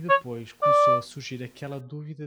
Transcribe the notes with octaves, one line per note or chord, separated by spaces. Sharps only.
C#5
D5